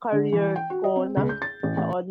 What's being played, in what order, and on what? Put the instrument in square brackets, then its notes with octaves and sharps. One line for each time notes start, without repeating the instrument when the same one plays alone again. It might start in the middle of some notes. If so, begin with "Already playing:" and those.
[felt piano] D3
E3
G5
F#4
D#5
C4
C#2
G6
A6
A1
A1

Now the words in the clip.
career ko ng taon